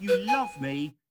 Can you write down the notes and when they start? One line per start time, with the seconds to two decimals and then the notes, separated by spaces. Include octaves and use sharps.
0.08 B4
0.28 G#5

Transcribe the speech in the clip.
you love me,